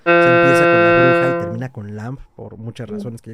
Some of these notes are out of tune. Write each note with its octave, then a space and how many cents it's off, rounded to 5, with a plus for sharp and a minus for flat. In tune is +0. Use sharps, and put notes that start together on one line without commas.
F3 -35